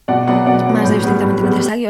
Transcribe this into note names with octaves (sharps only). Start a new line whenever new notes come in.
B2 D5 F#5
F#3 B3 D5 F#5
B2 D5 F#5
F#3 B3
A2
G3 B3
A2
G3 B3